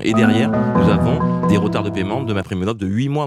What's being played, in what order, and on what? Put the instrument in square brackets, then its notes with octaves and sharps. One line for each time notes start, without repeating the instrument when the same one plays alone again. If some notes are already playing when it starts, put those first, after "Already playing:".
[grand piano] A2
[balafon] A3
B3
[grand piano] A2
[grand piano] B2 [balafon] G#3
[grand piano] E2 [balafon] F3
[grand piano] B2
[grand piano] B2 [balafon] F3
[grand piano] G#2 [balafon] F3
[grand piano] E4
G#2
E4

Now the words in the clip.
Et derrière, nous avons des retards de paiement de ma prime de 8 mois.